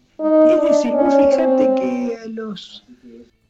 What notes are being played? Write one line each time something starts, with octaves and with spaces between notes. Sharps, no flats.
D#4
D4
C#4
C4